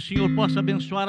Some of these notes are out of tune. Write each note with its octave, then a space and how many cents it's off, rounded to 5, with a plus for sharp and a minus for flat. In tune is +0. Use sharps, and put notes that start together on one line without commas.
D#3 +0 C4 +0